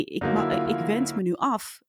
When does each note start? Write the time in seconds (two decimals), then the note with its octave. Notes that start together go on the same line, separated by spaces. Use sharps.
0.21 D3 F#3 A#3 D#4
0.36 E4
0.51 F4
0.65 F4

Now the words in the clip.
ik, ma- ik wend me nu af.